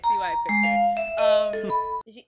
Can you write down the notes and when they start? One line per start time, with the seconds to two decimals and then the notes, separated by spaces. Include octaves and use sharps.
0.04 A#5
0.49 G#3
0.63 F5
0.97 E5
1.18 D#5
1.53 A4
1.70 B5